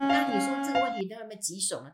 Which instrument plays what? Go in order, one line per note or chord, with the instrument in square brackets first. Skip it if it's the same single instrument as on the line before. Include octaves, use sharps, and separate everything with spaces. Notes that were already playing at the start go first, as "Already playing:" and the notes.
Already playing: [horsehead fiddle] C#4
[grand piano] F5
[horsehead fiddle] C#4
[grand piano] F5